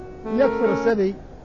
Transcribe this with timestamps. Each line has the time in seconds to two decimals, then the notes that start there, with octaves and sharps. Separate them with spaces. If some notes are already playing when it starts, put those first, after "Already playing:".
Already playing: F#4
0.25 A3
0.44 A#4
0.63 C#4 A#4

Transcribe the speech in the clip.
يكثر السبي